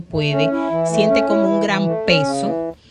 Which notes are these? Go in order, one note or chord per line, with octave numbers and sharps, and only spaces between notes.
A3
C#4
E4
E3
A3
C#4
E4
E3
E3
A3
C#4
C#3
E3